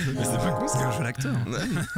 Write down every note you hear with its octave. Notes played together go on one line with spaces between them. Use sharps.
A#1 F3 G#3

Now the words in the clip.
mais c'est pas con C'est un jeu d'acteur.